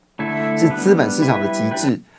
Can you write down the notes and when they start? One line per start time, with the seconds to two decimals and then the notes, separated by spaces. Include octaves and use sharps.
0.19 D3 A3 E4 A4
0.70 G3 B3 D4 B4
1.20 G3 E4 B4
1.71 D4 G4 B4